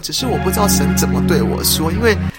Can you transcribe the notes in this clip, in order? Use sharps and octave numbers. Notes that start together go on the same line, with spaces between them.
D#2 C#3 F#3 F5 G#5
D#2 C#3 F#3
F2 D#3 F#3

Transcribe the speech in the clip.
只是我不知道神怎么对我说，因为